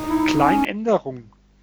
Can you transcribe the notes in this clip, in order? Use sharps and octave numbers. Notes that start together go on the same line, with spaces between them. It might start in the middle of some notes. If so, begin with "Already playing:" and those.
Already playing: D#4
E4
C#4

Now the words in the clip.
kleinen Änderungen